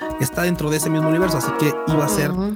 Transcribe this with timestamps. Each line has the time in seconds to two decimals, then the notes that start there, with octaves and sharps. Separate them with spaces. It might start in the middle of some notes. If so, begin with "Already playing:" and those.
0.01 D#4 F#4
0.82 D#4 F#4
1.02 D#4 F#4
1.22 C#4 E4
1.42 A#3 C#4
1.90 B3 D#4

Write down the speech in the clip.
está dentro de ese mismo universo, así que iba a ser